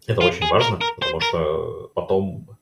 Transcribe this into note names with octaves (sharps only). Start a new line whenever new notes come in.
F4
G#4
A#4
A#4
C5
A#4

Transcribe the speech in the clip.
Это очень важно, потому что потом